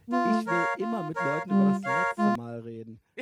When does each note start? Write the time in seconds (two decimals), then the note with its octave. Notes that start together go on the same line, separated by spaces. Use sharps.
0.07 A#3
0.12 B3 F4
0.25 A#3
0.30 A3
0.46 A#4 C#5 F5
0.81 F4
1.15 A#4 C#5 F5
1.49 G3 F4
1.84 A#4 C#5 F5
2.17 G#3 F4